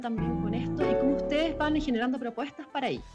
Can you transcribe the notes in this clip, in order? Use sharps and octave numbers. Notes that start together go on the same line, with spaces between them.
D1 E3
F#4 A4 C#5